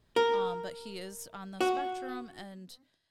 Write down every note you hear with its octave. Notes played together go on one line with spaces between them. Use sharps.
A#4
F#4